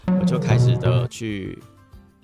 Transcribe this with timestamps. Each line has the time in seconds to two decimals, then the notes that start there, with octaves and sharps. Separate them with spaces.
0.08 F#3
0.18 F3
0.29 D#3
0.39 C#3
0.50 B2
0.85 B2